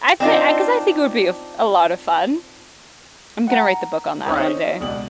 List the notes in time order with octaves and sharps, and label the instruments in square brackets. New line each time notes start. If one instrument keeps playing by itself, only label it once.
[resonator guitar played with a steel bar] C4 D4 D#4 F4
[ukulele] F#5 A#5
[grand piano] C4 C#4 D#4
[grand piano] C#2 B2 F#7 [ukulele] D5